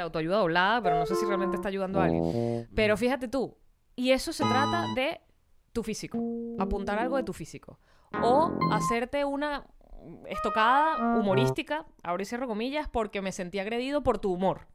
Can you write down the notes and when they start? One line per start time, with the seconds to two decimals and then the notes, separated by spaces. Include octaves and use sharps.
0.84 A4 F5
1.10 F4 A4
1.43 F#3
1.93 E2
2.33 A#2
4.41 A2 G#4 B5
6.14 A#3
6.58 G3
7.02 E4
8.14 F1 D#2 D#3 G#3
8.61 E3 C6
10.35 D#5
10.97 A#3
11.29 C3 A#4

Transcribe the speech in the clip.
Autoayuda doblada, pero no sé si realmente está ayudando a alguien. Pero Mm. fíjate tú, y eso se trata de tu físico, apuntar algo de tu físico. O hacerte una estocada humorística, abro y cierro comillas, porque me sentí agredido por tu humor.